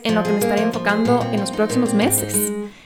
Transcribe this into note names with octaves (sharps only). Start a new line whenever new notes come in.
F3
G#4
A#3
F3
F3
G#4
A#2
C4
F3
D#4
A#2
C4
G#2
D#4
G#3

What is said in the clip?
en lo que me estaré enfocando en los próximos meses.